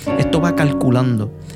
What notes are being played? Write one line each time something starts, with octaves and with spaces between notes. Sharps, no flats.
C#3 F#3 B3 C#4 D4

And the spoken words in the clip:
esto va calculando